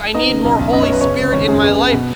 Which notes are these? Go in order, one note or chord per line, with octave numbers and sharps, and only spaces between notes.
B3 D#4 D#5
C#3
B1
B1
F#2 D#5
C#5
B3 B4
C#3 C#4 C#5
C#2
G#1 C#4 C#5
F#2 G#4
B3 G#4
B3
B2 B3 B4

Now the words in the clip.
I need more Holy Spirit in my life.